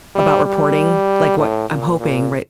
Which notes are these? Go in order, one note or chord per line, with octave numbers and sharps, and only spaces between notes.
G3
G3
A2
A#2
A#2